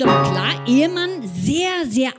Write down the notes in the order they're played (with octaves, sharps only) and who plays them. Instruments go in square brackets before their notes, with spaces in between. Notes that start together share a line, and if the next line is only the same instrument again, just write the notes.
[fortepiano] C#3 G4 C#5 A#5 D#6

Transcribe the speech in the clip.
damit klar. Ehemann sehr, sehr